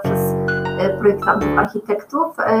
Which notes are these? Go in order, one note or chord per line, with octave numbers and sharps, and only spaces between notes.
F#1
F#6
A#5
E6
D2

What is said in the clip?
przez projektantów, architektów